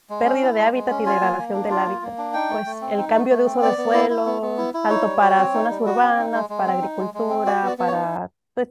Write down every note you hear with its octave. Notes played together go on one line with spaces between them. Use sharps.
G#3
C#4
E4
G#3
G#3
C#4
F4 G#5
A#3
A#3
D4
F4
A#3
A#3
D4
D#4 G5
A3
A3
C4
D#4
A3
A3
C4
B3 D5
B3
E4
E4
B3
B3
E4
E4
D#4 C#5
G3
F#4
C4
D#4
G3
F#4
C4
D#4
G#3
G#3
C4
D#4
G#3
G#3
C4
F#4 D5
B3 D5
B3
C#5
D#4